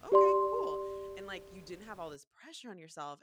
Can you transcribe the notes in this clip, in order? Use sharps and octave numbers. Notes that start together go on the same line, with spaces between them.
G4 D5 C6